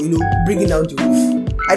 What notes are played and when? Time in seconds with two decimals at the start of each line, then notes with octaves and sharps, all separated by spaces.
0.20 G1 G2 F#5 G5 G#6
0.54 E4 C5
0.98 F#3 B3 D4 D#4 E5
1.59 E6 F#6 C7 C#7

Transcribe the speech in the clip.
you know bringing down the roof. I